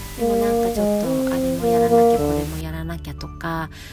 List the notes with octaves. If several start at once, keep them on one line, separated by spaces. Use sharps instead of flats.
A#3
G#3
C4
A#3
A#3
D3